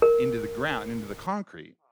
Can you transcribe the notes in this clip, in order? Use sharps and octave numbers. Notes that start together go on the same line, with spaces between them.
A#4